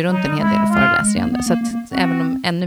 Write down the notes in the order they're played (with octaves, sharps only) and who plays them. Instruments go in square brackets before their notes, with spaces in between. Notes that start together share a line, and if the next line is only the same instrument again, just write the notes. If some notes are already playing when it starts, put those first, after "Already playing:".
[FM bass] F#3 [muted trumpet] D#4
[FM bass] G3
[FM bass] G#3 [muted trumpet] E4
[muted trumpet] F4
[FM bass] G#3
A#3
B3
A#3
A#3
A#3
[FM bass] C4 [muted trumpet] F#4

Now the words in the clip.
ju runt en hel del och föreläser i andra, så att även de ännu